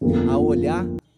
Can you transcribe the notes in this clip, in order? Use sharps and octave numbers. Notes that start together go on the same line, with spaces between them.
G1 F2 F3 A#3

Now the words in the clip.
a olhar